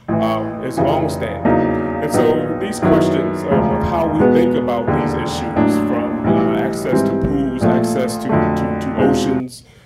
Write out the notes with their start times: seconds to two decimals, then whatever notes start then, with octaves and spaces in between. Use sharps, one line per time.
0.08 A1 A2 E3
0.77 F1 F2 C#3 E3
1.45 E2 C#3 F#3 A#3 D#4
2.13 A#1 A#2 F#3 B3 D#4
2.82 F#2 D#3 F#3 B3 E4
3.50 E1 D2 C#3 F3 G#3
4.19 B2 G#3 B3
4.87 E1 D#2 D3
5.56 A1 A2 F#3 A#3 D4
6.24 B1 A2 E3 G3
6.92 G#2 E3 G3 C4
7.61 A#1 A#2 F3 A3
8.29 F2 D3 F#3 A3
8.98 E2 B2 G#3 C4 F4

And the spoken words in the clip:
um, is longstanding. And so these questions of, of how we think about these issues, from uh, access to pools, access to, to, to oceans,